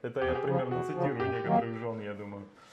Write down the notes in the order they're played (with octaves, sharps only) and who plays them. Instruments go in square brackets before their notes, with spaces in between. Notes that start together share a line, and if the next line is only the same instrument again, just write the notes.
[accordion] E2 [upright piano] G4
[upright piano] G#4
G4
[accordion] C#3 F3
[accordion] E2 [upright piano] F#4
[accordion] C#3 F3
[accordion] F#2 [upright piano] G4
[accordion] D#3 F#3 A#3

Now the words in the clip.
Это я примерно цитирую некоторых жен, я думаю,